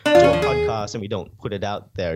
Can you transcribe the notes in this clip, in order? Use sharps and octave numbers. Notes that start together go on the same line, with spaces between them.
D4
F4
C#4
F3
G#4